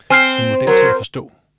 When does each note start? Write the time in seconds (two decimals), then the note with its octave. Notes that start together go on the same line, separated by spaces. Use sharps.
0.10 C4 G#5 F6 C7
0.67 F#3 A#4 C5